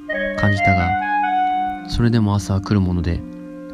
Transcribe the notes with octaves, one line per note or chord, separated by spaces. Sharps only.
D#5
C#5
D#5
F5
F#5
G#5
F#5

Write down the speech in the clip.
感じたが、それでも朝は来るもので、